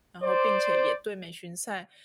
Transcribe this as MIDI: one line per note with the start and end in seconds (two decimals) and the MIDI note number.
0.24 0.94 72
0.24 0.94 74